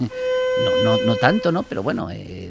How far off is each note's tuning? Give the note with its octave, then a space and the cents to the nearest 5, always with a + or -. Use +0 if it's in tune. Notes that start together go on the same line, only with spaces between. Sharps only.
C5 -45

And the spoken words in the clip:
no, no, no tanto, ¿no? Pero bueno,